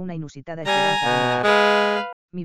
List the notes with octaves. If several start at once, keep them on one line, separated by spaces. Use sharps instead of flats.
G3 G#5 A#5
B2
G#3 B4 F5